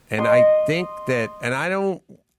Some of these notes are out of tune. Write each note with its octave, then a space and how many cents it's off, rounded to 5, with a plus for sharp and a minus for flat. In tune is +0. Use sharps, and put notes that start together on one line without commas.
D#5 -15 C6 +0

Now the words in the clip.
And I think that, and I don't